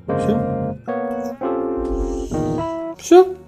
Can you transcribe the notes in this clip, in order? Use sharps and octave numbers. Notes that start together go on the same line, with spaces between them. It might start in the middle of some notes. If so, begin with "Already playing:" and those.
G1 F2 C#3 G#3 A#3 C5
A#3 B3 C#5
C4 C#4 F4 G4 A4
G1 E2 A#2 D#3
E4 E5 B5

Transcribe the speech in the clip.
Все. Все.